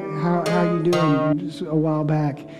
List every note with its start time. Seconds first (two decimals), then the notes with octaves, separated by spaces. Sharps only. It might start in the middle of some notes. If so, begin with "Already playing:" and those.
Already playing: G3
0.46 G#3
0.93 D#3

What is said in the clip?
How, how are you doing?" Just a while back,